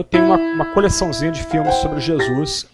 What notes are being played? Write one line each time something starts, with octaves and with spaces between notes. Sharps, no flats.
E4
F5
C5 F#5 G5
G4 A6 A#6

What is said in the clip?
eu tenho uma, uma coleçãozinha de filmes sobre Jesus